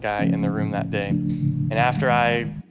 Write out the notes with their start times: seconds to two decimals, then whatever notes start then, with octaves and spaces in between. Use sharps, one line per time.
0.19 C#3 F3 A3 C#4
1.08 D2 C#3 F3 A3 D4
1.97 D#2 D#3 G#3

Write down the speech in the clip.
guy in the room that day. And after I